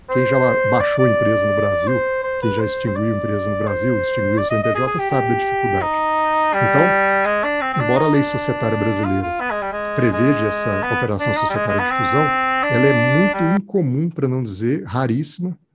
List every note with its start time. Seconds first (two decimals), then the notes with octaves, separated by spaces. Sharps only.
0.09 C5
0.81 D5
0.98 D5
1.88 C5
2.24 C5
2.42 B4
2.59 C5
2.86 C5
2.96 D5
3.67 C5
4.38 D5
4.50 D#5
4.63 D#5
4.75 G#4
4.87 G#4
4.99 G4
5.10 G4
5.82 D#4
6.54 G3
7.25 G#3
7.44 D4
7.61 C4
7.73 C4
7.79 D4
7.96 D#4
8.14 D4
9.05 F4
9.22 F4
9.40 B3
9.51 G#3
9.61 G3
9.72 G#3
10.12 G#3
10.83 B3
11.20 D4
11.37 D#4
11.49 G3
11.55 G#3
11.68 G#3
11.79 B3
11.90 C4
12.63 D4
13.34 G3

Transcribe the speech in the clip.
Quem já baixou empresa no Brasil, quem já extinguiu empresa no Brasil, extinguiu o CNPJ, sabe da dificuldade. Então, embora a lei societária brasileira preveja essa operação societária de fusão, ela é muito incomum, para não dizer raríssima,